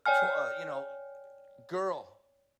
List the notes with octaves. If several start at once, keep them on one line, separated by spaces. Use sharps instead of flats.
C#5 D5 G5 G#5 F6